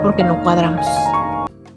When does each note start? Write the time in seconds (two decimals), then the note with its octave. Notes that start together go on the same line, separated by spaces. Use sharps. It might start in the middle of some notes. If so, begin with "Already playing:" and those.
Already playing: F1 D#2 D#3 C#5 D#5
0.20 F5
0.77 G#5
0.87 F5
0.96 G#5
1.06 A#5
1.13 C#6
1.22 A#5